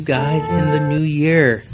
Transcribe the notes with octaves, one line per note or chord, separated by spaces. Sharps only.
C3
D2 D3 A4
D#2 D#3
F2 F3 C5
A2 A3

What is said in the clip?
guys in the new year.